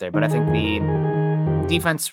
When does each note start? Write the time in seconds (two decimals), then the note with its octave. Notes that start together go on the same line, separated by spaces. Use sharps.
0.14 D#3 D#4
0.31 G#4
0.47 F2 G#4
0.64 A#4
0.80 D#3 A#4
0.88 G#4
0.95 G4
1.03 G#4
1.13 D#3
1.46 F2 G4
1.63 G4